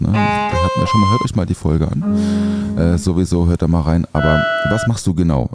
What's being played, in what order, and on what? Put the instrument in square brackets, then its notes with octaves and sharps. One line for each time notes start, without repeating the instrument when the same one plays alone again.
[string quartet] G#3
C5
C6
[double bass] F#2 G#3
[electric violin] E5 F#6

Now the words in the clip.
Ne? Das hatten wir schon mal. Hört euch mal die Folge an. Äh, sowieso hört da mal rein. Aber was machst du genau?